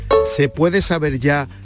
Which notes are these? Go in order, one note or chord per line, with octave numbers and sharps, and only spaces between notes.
A4 C#5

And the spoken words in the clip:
¿se puede saber ya